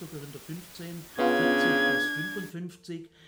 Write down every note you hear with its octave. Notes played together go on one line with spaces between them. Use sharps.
C#3 B3 C#4 D4 F4 G#6